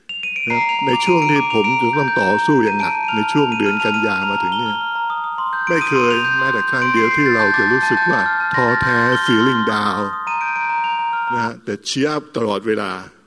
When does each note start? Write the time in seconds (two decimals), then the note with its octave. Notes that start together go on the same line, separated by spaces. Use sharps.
0.09 F7
0.23 D#7
0.36 D7
0.50 A#5 C7
0.65 A#5 F7
0.79 A#5
0.89 D6 F7
1.00 D7
1.07 A#5 D#7
1.22 A#5 D7
1.36 D6
1.50 D6 F7
1.64 A#5 D7
1.79 A#5
1.93 G6
2.08 G6
2.22 A#5
2.37 A#5
2.51 A#5
2.66 A#5 D#7
2.80 A5 D7
2.95 A5
3.04 D#7
3.08 F6 F7
3.23 A5
3.37 A5 F7
3.52 A5 D#7
3.66 F6 D#7
3.80 A5 F7
3.94 F6 D#7
4.10 F6
4.23 A#5 F7
4.38 A#5
4.52 A#5 G7
4.66 F6
4.81 F6
4.95 A#5
5.10 D#6
5.24 D#6
5.38 C6
5.53 G6
5.67 C6 D7
5.81 D#6 D#7
5.96 C6 D#7
6.10 G6 F7
6.25 G6
6.39 C6
6.53 G6
6.68 G6
6.82 C6 D7
6.96 C6 C7
7.11 G6 C7
7.25 G6 A6
7.39 A5 G6
7.54 D6 A6
7.68 D6 G6
7.82 A5 A6
7.97 A5 G6
8.11 D6
8.26 F6
8.40 A5
8.54 C6 A#6
8.68 F6 A6
8.83 C6 G6
8.96 C6 A6
9.12 F6 G7
9.26 F6 G7
9.40 C6
9.55 C6
9.69 D#6
9.84 D#6
9.99 D#6
10.13 D#6
10.27 A#5 D#7
10.41 G6 D7
10.56 A#5 D7
10.69 A#5
10.84 A#5 F7
10.99 A#5
11.13 F6
11.27 A#5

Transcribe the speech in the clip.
นะในช่วงที่ผมจะต้องต่อสู้อย่างหนัก ในช่วงเดือนกันยามาถึงเนี่ยไม่เคยแม้แต่ครั้งเดียวที่เราจะรู้สึกว่า ท้อแท้ feeling down นะฮะแต่เชียบตลอดเวลา